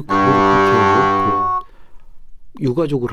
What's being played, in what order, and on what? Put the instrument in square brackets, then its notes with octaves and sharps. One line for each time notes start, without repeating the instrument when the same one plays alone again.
[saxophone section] G2 [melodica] F#4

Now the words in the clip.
그거를 그렇게 하죠? 그 유가족을